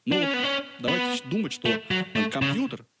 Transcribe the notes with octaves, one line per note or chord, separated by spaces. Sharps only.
D4
C#4
B3
C#4
B3
A3
F#3
A3
C#3